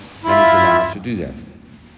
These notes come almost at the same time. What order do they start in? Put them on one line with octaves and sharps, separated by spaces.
E4 F4 E5